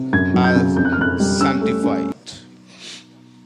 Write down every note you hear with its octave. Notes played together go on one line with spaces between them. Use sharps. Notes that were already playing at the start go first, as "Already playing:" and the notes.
Already playing: C3
F#2 G#6
F#3
G6
C#3
F2 G6
F#6
F6
F2 F#6
G3
C#4 E6
A3
C#4